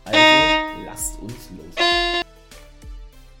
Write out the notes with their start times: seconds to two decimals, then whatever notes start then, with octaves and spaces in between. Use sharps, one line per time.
0.12 D#4
1.78 F4